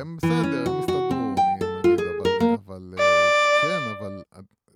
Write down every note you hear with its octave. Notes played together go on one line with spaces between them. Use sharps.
E3
C#4
F#4
F#4
C4
G5
A4
F4
G#4
A#4
A#3
D5